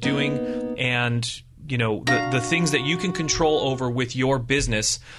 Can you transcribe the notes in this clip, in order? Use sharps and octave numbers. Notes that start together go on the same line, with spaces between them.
A#3 B3 D#4
D4 F#4 F5 A#5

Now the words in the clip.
doing and you know the the things that you can control over with your business